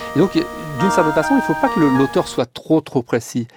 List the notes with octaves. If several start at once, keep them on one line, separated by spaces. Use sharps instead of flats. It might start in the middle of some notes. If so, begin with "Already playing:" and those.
Already playing: A#3 D#5
A#3
D#4 F5
D#4 G5
A#3 A#5
G#5
A#3